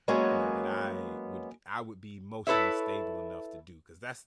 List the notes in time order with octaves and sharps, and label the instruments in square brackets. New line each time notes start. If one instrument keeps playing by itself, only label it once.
[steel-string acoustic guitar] F#3 G#3 A#3 B3 C#4
[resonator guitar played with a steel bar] E4 A4 B4 C#5 E5